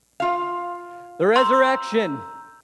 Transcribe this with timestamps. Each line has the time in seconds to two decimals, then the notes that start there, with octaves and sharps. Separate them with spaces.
0.20 F4 F5
1.36 A#5 C6 E6 G6